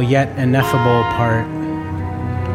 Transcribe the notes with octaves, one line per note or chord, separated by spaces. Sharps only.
F4 A#5 C6